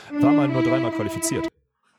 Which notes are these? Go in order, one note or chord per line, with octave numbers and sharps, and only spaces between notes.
D4
E4
E4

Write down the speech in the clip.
war mal nur dreimal qualifiziert.